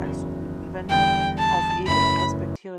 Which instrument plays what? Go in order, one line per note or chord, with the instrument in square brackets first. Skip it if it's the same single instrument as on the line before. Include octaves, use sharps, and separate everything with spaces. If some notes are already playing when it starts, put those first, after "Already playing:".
Already playing: [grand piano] F#1 E2 C#3 F#3
[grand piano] E2 D3 G3 [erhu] G5
[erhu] A5
[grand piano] F#1 F#2 E3 A3 C#4 [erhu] B5